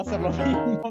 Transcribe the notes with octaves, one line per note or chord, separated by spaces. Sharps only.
E2
C#3 E5 F5
D#3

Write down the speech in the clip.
a ser lo mismo,